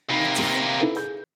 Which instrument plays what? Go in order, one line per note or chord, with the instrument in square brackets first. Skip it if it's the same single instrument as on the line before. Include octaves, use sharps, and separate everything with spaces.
[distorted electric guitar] C3 A#3 [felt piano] D#4 B5
[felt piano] E4 A4 B4
G#4 G6